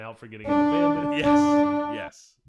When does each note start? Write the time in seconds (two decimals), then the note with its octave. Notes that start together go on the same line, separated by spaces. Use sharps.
0.46 D4
1.24 D4